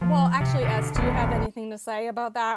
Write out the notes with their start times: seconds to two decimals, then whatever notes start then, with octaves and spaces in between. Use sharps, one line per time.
0.01 F3
0.41 C3
0.62 B2 D3
0.95 D#1 A1 A#2 B3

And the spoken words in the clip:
Well, actually, S, do you have anything to say about that?